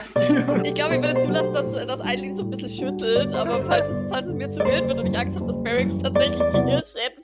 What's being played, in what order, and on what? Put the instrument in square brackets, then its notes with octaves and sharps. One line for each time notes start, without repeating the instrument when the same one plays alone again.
[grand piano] B2 [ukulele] D5
[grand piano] F#3 A3 D4 G4
[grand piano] B2 [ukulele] C5
[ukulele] D5
C5
[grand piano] F#3 A3 D4 G4
[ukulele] C5
[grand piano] A2
G3 D4 F#4
A2
G3 D4 F#4
[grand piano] G1 [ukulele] D5
[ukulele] C5
[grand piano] G2 D3 [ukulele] C5
[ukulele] D5
[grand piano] G1
G2 D3
[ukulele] D5
[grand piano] F#1 [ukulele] C5
[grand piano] F#2 E3 G3
F#1
F#2 E3 G3
[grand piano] E2 [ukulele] D5
[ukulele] D5
[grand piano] C3 F#3 B3 E4 [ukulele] D5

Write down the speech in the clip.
Stil. Ich glaube, ich würde zulassen, dass, dass Eileen so ein bisschen schüttelt, aber falls es, falls es mir zu wild wird und ich Angst habe, dass Barracks tatsächlich Gehirnschäden